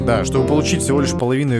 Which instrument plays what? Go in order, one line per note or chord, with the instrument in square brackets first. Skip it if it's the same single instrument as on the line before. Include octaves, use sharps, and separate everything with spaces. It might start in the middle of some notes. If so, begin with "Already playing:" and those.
Already playing: [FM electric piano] C#2 C3 F3 C4 [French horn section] G3
[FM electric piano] F2 C3 F3 A#3 E4 [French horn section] G3
[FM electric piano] F2 C#3 E3 [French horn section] F3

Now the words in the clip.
да, чтобы получить всего лишь половину